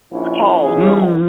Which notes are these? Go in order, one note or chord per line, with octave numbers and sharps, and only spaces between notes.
A#1 F3 C#4 D4 E4
B1 E3 F3 C#4 D#4 G#4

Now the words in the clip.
cause their own Mhm.